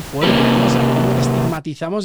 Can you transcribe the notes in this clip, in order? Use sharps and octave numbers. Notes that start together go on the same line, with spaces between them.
C3 A#3 C#4 G4 B4